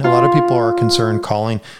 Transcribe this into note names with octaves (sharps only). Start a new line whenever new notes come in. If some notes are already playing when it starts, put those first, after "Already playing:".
F4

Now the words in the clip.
A lot of people are concerned calling.